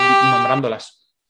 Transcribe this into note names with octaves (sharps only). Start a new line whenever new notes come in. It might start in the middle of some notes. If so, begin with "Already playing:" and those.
Already playing: G4